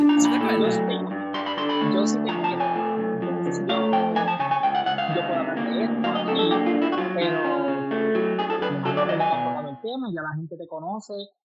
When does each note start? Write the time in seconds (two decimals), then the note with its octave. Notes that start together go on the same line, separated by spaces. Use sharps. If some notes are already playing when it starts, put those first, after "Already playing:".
Already playing: D4
0.09 A#5
0.17 A#2
0.25 B5
0.41 A3
0.64 F#3
0.87 G2
1.11 G2
1.34 G3 C6
1.46 B5
1.58 D3 C6
1.69 B5
1.81 A3
2.05 D2
2.28 F3 A#5
2.44 A5
2.52 C3
2.60 G#5
2.75 A3
2.99 F#2
3.22 F3
3.46 C#3
3.69 A3 F5
3.92 F2 G5
4.16 F3 G#5
4.28 A5
4.39 C#3 G#5
4.51 G#5
4.63 C#2 G5
4.75 F#5
4.86 C#2 F#5
4.98 F5
5.10 D#3
5.33 C3
5.57 A#3
5.81 D2
6.04 F#3 F5
6.15 D#5
6.27 D3 A4
6.39 A4
6.51 A#3 G4
6.66 F4
6.74 G2
6.82 E4
6.92 F#4
6.97 F#3 F4
7.21 D#3 F4
7.44 C#4
7.68 C#3
7.91 A3
8.15 F#3
8.38 F#2 G#4
8.50 A4
8.62 F#2 B4
8.85 F#3 A4
8.97 D5
9.09 D#3 D#5
9.20 G#5
9.32 B2